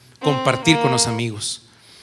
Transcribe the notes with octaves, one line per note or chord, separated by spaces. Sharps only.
C4
A#3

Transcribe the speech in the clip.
compartir con los amigos.